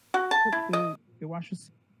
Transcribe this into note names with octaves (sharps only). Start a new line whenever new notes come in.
F#4
A5
E4
D#5